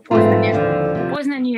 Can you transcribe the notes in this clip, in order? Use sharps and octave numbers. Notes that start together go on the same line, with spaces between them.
G#2 E3 A3 C4 F4
D#2 D3 F3
C3 F3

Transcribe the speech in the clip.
познанне у познані